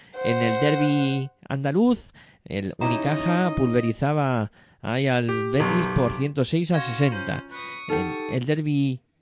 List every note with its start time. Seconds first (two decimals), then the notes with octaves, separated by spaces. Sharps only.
0.17 C5 F#5
2.81 C#4 D#4 E4 G4 D#5 A#5
5.29 G4
5.60 B1 F#2
6.74 C#4 F#4 F5 C6 G#6 A#6
7.12 C#4 F4 C5 G6
7.52 B4 C#6 D#6
7.90 D#4 G4 A4 F#5 A5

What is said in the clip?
En el derby andaluz, el Unicaja pulverizaba ahí al Betis por 106 a 60. En el derby